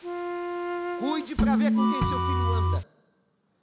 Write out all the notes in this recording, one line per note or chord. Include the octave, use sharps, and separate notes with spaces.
F4
A3
F#4 B5 D6
F2